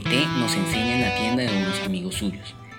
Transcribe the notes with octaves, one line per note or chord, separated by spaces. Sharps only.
E3
B3
G3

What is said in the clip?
té nos enseña en la tienda de unos amigos suyos.